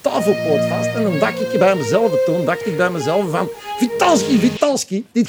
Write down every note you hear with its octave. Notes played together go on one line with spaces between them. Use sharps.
A#2 F3 A#3 D#5
C#5
C5
A#4
C5
A#4
G#4
A#4
G#4
F#2 D#3 G#3 A#4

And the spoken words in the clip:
tafelpoot vast. En dan dacht ik bij mezelf, toen dacht ik bij mezelf van, Vitalski, Vitalski, dit